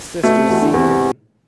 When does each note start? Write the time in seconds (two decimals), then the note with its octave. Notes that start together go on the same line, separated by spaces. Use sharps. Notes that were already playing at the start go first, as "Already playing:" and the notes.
0.23 B2 A3
0.36 C3
0.49 E2 B2
0.61 D3
0.74 E2 C3